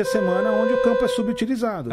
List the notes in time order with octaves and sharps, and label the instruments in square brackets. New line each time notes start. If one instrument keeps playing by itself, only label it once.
[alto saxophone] B4 [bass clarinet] C5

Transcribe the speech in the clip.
a semana onde o campo é subutilizado.